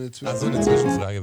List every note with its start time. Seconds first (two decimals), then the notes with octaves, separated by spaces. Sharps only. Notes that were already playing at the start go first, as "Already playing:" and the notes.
0.24 A2 A#4 C5
0.41 A3 A#3 E4 B4 C5
0.54 G#3 E4 F#4
0.66 E3 F4 F#4 G#4 A#4
0.83 F3 C#4 G#5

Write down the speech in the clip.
eine Zwischenfrage. Also eine Zwischenfrage